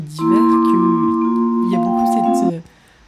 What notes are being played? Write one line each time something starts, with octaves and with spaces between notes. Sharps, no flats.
A#3 E4 C6
C6
D6
C6
A#3 F4
F5
G5
F5
A3 C4 F4 F5